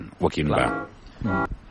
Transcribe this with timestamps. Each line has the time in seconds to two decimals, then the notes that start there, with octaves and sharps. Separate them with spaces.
0.54 G#2 E3 A#3 C#4
1.25 E3 G3 C#4